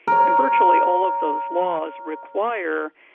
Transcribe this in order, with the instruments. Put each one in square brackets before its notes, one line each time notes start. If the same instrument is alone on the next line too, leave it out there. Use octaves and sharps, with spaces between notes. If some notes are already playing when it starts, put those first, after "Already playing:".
[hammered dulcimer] A#4 C#5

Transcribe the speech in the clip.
And virtually all of those laws require